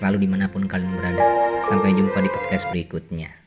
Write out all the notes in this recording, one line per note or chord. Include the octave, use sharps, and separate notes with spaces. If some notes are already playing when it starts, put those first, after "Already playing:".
F4 A#4
D5 G#5
A4 D6
B4 C5
F5